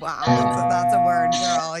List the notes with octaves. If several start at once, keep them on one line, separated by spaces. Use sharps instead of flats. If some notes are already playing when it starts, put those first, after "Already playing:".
F#5
B2 F5